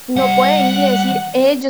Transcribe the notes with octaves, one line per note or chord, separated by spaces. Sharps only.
G3 F#5 C6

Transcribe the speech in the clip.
no puede venir y decir, eh, yo